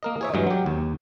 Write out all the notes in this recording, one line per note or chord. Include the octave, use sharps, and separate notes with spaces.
A#3 A#4 D#5
G#4 C#5 E5
G2 E3 F#3 G#3
F#3 G4
D#2